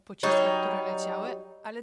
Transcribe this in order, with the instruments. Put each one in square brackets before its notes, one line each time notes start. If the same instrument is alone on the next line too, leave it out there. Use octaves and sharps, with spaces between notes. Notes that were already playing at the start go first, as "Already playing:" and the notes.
[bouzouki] F#3 G3 D#4 C#5